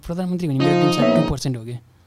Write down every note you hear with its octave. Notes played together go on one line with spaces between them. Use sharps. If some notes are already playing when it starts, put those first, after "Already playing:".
F3 D#4 F4
A#1 A#3 B3 C#5 E5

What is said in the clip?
प्रधानमन्त्री हुने मेरो ड्रिम सायद टू पर्सेन्ट हो कि।